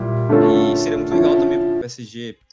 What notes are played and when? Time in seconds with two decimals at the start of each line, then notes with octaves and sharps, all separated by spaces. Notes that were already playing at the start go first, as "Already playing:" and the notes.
Already playing: A#2 G3 E4
0.29 D3 A3 C#4 F4 A4
1.11 D3 F3 C#4 E4